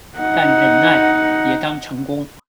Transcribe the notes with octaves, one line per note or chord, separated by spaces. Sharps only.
D#4 F#5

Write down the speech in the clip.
但忍耐也当成功，